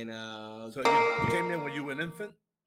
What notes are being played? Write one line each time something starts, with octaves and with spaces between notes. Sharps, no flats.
A#3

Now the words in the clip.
And uh, so you came in when you were an infant,